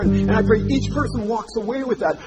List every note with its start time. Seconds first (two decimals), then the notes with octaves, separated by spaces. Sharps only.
0.02 G#1 G2 D#3 G3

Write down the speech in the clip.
And, and I pray each person walks away with that.